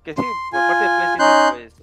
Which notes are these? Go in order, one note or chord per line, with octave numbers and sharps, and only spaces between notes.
C6
F4 G#5
C#4 D#4 C6 F#6 G6